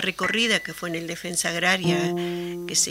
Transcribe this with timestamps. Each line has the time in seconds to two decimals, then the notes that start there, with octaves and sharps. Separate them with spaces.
0.23 B6
1.84 F3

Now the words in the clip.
recorrida que fue en el Defensa Agraria, que se